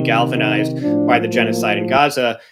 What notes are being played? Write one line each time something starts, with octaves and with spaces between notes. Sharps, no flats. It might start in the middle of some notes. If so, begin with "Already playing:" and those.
Already playing: C3 D#3
D#4
A2 F3 D4
A#3